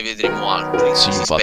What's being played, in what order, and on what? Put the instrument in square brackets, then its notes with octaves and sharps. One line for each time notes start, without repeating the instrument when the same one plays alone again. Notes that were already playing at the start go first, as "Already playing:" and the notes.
[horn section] D#3 F#3 B3 [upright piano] A#4
[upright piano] A#4
B4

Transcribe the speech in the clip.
vedremo altri, sì, si infatti.